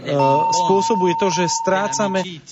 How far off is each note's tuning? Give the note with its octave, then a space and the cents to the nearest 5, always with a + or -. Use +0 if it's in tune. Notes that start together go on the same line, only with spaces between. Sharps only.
A#5 -45
A#5 +0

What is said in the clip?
spôsobuje to, že strácame